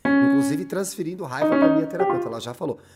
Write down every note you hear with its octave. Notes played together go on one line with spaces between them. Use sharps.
C#4
D#4
C#4
D#4
G4
F4